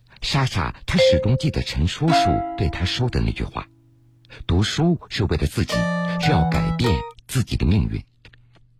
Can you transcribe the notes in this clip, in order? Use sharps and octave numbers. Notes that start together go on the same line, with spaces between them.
C5
C#4 E4 F5
F3 D5 D#5
E3 F#5
E5
A#4 D#6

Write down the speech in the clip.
莎莎，她始终记得陈叔叔对她说的那句话：“读书是为了自己，是要改变自己的命运。”